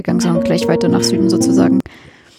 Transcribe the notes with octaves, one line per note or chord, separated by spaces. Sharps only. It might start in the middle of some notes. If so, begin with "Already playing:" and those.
A#3
C#5
A#4
A#2
E4
C4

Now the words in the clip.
gegangen, sondern gleich weiter nach Süden sozusagen.